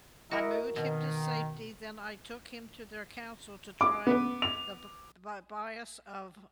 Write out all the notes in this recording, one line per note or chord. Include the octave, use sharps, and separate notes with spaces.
E4 F#4 A#4 D#5
B2 D#3
D6
B3 B4
F7